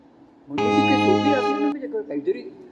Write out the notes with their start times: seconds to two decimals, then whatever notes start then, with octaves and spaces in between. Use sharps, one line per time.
0.58 G#2 G#4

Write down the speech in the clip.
म्हणजे ती काही सोपी असली नाही म्हणजे काहीतरी